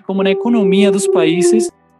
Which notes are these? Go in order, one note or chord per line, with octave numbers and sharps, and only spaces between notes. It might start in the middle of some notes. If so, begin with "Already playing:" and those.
G4
G4
F#4
F4